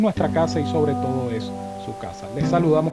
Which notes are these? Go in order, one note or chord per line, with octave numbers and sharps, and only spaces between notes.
G2 B3
G3
D#3 E3 C4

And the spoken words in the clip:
nuestra casa y sobre todo es su casa. Les saludamos